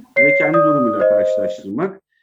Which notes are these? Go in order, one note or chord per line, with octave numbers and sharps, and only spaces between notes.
C#5 C7
D5 D#6
C5 D#5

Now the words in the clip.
ve kendi durumuyla karşılaştırmak.